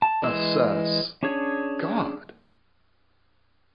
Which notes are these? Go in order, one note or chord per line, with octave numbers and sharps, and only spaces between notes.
A5
E3 G#3 E6
C#4 D4 G#4 C#5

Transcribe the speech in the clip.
assess God.